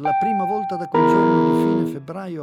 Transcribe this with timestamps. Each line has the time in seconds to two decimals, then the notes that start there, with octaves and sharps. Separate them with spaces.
0.05 G5
0.94 E2 A#4 A#5 B5